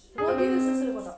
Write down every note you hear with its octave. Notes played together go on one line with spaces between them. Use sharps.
G#4
C4
C4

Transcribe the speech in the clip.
プロデュースすること。